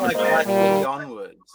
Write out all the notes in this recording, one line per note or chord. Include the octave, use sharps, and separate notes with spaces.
G#3 A#3 C5 D#5
A#2 G3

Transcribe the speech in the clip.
like Vice City onwards.